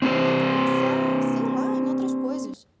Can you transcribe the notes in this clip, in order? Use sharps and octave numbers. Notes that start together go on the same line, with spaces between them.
C4 D4 G4 C5